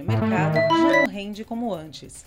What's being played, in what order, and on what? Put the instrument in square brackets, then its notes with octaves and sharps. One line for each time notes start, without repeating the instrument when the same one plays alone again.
[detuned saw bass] A2
A3
D#3
[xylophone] E5
[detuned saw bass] E4 [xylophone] B5
[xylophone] C#5 D5 B6